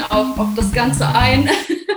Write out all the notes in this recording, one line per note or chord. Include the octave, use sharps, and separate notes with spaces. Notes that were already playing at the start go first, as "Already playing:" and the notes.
C4
G#3
G3
D#3
D3
D3
B2
G#2
G2